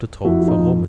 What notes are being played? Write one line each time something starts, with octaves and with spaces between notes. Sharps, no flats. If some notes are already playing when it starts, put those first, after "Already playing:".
F2 E4 F#4
F3
D#4 F4
F2